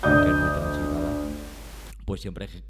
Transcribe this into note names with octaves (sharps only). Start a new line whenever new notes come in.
D2 D5 D#5 D#6 G6